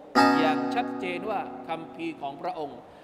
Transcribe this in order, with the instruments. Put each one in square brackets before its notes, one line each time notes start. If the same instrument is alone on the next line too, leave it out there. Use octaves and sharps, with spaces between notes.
[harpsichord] B2 C#4 D#4 G#5 A5